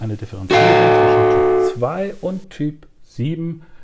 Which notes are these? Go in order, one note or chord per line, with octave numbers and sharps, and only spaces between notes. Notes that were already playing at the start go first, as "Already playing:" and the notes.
F#4 A4 F5